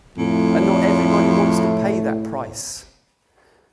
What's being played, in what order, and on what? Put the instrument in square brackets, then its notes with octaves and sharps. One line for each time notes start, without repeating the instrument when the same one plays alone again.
[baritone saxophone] F2 [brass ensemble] A2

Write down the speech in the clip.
And not everybody wants to pay that price.